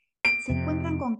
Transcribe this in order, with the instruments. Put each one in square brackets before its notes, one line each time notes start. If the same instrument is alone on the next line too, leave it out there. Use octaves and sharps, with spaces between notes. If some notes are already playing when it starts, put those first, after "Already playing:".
[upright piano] D7
[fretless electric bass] F2 C3